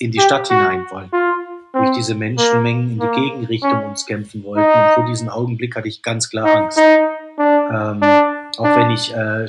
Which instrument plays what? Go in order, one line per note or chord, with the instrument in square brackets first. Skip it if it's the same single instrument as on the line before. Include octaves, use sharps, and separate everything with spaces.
[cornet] G4
F#4
F4
C4
A#3
A#3
C#4
D#4
D#4
D#4
D4
D4
D4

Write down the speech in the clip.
in die Stadt hinein wollten durch diese Menschenmengen in die Gegenrichtung uns kämpfen wollten. Und vor diesem Augenblick hatte ich ganz klar Angst. Ähm, auch wenn ich äh,